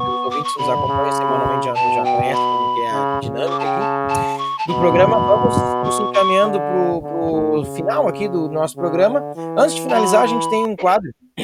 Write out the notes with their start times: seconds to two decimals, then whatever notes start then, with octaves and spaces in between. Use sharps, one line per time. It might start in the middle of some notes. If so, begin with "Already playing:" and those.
Already playing: B3 C#6
0.31 D6
0.44 C#6
0.58 D3 B5
0.87 C#3
1.75 B2 A5
2.05 G5
2.33 B5
2.92 C#3
3.22 C#3
3.47 C#6
3.50 D6
3.59 A5
3.65 G5
3.80 A5
4.09 A5
4.38 C#6
4.59 A5
4.68 B2 B5
5.84 C#6
6.14 C#6
6.43 D3
7.02 D3
7.31 A2
7.59 C#3
8.77 C#3
9.06 D3
9.36 E3
9.89 A5
9.93 F#3 B5
10.24 E3